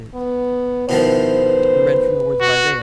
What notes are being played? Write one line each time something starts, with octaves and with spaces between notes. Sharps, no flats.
B3
B2 D#3 F3 E4 C5
B4
F#4